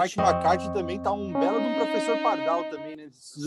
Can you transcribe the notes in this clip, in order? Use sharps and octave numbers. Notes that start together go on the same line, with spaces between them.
F2 C4 D#5 C#6
C#4 D#4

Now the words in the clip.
o Mike McCarthy também tá um belo de um professor pardal também né, nesses Sim.